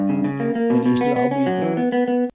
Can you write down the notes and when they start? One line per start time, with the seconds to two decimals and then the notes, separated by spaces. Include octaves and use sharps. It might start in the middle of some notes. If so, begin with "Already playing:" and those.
Already playing: G2
0.09 C#3
0.24 C#3
0.40 A#3
0.55 A#3
0.70 B2
0.86 B2
1.01 B3
1.16 B3
1.31 C#4
1.46 F#3
1.62 E3
1.77 B3
1.92 B3
2.08 B3